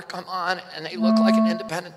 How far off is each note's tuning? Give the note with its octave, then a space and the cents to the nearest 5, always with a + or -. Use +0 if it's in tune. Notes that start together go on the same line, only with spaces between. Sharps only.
A3 +5